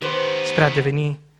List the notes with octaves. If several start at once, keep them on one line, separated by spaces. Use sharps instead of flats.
D#3 B3 G4 B4 C5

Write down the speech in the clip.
spre a deveni